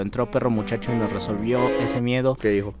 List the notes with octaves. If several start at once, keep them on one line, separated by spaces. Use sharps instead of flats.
G#3
G3 B3
A#3 D#4 A4
F2
C#4 E4 F4 G#4 B4 C5